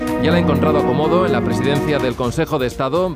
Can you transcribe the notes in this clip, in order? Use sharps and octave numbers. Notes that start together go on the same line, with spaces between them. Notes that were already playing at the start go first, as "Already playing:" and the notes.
Already playing: B3 D#4
F#2 F3 A#3
D#4 F#4
G#2 F#3 A#3 F4 G#4
D#4 F#4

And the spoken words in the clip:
ya la ha encontrado acomodo en la presidencia del Consejo de Estado.